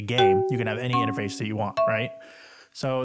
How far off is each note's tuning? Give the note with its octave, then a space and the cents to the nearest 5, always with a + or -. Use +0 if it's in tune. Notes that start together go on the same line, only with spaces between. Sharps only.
F#4 +45 G5 +0
C#4 +0 F#5 -10 C#6 -45
E5 +0 C#6 +0